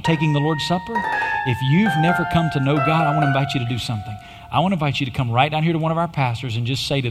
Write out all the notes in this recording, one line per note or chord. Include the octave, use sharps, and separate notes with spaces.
A#5
A#5
A5
G#5
A5
G5
F5
E5
F5
F#5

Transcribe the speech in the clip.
taking the Lord's Supper. If you've never come to know God, I want to invite you to do something. I want to invite you to come right down here to one of our pastors and just say to